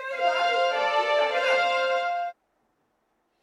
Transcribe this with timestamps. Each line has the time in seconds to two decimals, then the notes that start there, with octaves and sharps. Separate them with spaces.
0.14 C5 F5
0.75 A4 D5
1.34 C5 F5